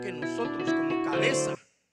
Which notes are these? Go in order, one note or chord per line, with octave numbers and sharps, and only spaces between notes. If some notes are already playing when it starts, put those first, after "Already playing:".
Already playing: B2 B3
E4
D4
F#4
E4
F#4
D3 F#3 A3 C5
D5
C5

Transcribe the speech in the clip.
que nosotros como cabeza,